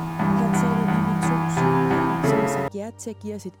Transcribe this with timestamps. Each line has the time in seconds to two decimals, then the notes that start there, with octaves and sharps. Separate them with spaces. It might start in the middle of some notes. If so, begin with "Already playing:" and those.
Already playing: E2
0.19 E2 G2
0.53 E2
0.88 E2
1.23 E2
1.57 E2 C3
1.91 E2
2.24 C#3 A3